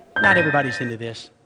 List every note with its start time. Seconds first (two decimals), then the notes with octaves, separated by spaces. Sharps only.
0.16 G6
0.24 A6
0.31 A#6
0.38 D#7